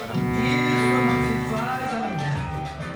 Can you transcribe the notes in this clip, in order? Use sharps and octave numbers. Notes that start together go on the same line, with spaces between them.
B2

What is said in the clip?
Isso não se faz, alimento.